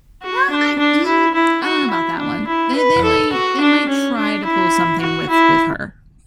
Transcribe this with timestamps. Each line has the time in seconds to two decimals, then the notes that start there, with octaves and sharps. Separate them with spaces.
0.22 F#4
0.50 D4
0.78 D4
1.06 E4
1.34 E4
1.63 F#4
1.90 E4
2.18 D4
2.47 E4
2.75 B4
3.04 A4
3.32 F#4
3.60 D4
3.88 C#4
4.16 D4
4.44 E4
5.00 F#4
5.29 E4